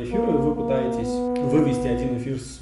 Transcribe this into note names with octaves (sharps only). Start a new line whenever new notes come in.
A#3
A#3
B3